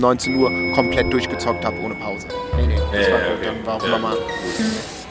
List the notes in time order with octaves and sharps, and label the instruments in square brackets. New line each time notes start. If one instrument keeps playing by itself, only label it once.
[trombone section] F2 [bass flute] F4 [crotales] C#7
[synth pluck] B4
D2
B4
A#4
C#5
A#4
A#6
A3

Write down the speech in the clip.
19 Uhr komplett durchgezockt habe ohne Pause. Nee, nee, das war gut. Dann war auch Ja, immer mal. gut.